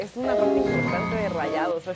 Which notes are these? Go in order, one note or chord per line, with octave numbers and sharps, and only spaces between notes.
G#4 D#5 E5 F#5
G#3 C#4 F4 G4 G#4 G#5
G#1 B2 A#3 G#6 C7
F2 G#2 C6 D#6 C#7
D#4 E4 A4 C#5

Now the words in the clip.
es una parte importante de Rayados.